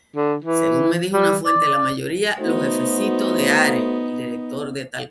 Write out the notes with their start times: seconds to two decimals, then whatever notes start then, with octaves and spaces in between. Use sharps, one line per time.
0.16 D3
0.44 E3
1.13 G3
1.46 D5
2.39 A3 B3 D#4 F#4 C5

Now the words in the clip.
Según me dijo una fuente, la mayoría los jefecitos de área, el director de tal